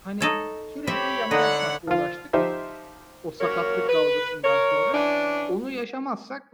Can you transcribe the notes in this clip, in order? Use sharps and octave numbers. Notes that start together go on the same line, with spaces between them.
D#4 A4 C#5
C4 G4 C5 C#5 E5 B5
D3 D#4 F#5
F3 F4
F3 D#4 G4 C5 E5
F#3 A#3 C#4 A#4 C#5
B4
A#4 C#5
E3 C#4 D4